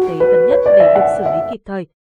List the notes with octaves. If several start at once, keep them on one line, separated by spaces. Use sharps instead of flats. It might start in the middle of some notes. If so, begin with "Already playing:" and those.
Already playing: F#4
B4
C#5
D5
E5
F#5
E5